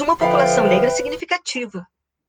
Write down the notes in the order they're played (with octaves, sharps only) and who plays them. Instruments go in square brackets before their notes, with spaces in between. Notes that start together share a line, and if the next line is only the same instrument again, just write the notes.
[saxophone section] D3 F3 [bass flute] B4 [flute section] E5 G5 [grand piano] F5 B5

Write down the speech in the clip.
uma população negra significativa,